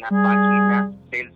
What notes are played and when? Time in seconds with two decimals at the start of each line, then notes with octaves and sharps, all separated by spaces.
0.11 G3 G#4